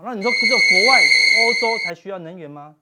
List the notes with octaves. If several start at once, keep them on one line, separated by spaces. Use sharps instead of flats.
C7 C#7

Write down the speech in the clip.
那你说不是有国外欧洲才需要能源吗？